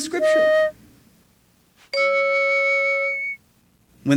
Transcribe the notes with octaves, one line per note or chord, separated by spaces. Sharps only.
D#5
C#5 E6 C#7